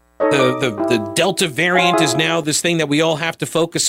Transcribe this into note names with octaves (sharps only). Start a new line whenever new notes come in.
D#4 A4 C#5 D#5
D#5 D6 D#6
E4 G4
F4 F#4 C#5 F5 G#5
E4 G#4 E5 G#5 D#6